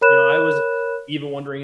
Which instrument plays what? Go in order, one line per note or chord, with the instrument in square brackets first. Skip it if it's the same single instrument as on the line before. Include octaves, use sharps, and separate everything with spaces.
[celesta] A#4 C#5 B5 F#6 E7